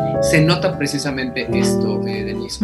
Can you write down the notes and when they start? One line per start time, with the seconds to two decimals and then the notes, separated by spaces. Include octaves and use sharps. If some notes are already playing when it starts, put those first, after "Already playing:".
Already playing: C#3 E3 G#3 E5 G5
0.14 C#5
1.48 A#2 G3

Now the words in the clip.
se nota precisamente esto, eh, Denise,